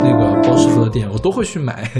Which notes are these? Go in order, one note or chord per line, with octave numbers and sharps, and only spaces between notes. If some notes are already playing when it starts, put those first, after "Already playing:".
Already playing: A2 F3 G#3 D4 E4
F4
E4
A2 E3 G#3 D4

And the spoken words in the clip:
那个鲍师傅的店，我都会去买。